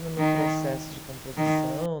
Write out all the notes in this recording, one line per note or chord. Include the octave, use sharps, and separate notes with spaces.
D#3
D#3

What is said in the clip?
no meu processo de composição,